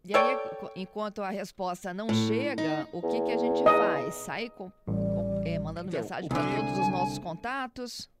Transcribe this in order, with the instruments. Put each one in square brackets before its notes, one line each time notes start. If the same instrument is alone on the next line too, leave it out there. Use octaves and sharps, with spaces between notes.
[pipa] A4 C#5 D5 G5
[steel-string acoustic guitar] A2
D#4
[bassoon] E2
[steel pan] D#5
[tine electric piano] A1 [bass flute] G3
[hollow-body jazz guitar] C2 D3 [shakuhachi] G#5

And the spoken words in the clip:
E aí, enquanto a resposta não chega, o que, que a gente faz? Sai é, mandando então, mensagem para que... todos os nossos contatos?